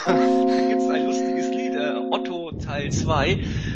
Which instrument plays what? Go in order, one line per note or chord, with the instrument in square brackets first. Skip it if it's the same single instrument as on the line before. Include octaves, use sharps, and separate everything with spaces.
[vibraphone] A#3 C4 F#4 C5 F5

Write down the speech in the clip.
da gibt's ein lustiges Lied, äh, Otto Teil 2.